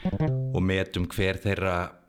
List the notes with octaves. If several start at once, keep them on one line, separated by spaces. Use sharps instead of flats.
F#3
G2
D#3
C3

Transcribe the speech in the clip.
og metum hver þeirra